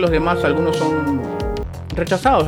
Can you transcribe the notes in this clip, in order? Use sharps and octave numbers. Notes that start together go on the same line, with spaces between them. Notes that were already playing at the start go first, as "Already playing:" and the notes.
F3 A#4
C#4 A#4
G2 D#3 G3 A#3 D4 G#4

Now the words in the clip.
los demás, algunos son rechazados,